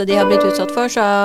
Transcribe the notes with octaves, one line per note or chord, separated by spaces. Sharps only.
D4
B4
D4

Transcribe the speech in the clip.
det de har blitt utsatt for, så